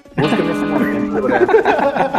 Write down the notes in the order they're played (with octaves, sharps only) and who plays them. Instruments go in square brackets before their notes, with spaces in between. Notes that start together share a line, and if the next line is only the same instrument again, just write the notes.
[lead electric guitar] G#3 D4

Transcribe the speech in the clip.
busquen ese movimiento de.